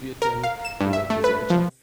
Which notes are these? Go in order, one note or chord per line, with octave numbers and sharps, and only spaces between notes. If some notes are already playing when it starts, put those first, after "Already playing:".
A#4
F5
E7
G2
E5
A3
B4
F3